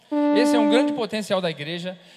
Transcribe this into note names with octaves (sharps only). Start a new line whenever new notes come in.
D4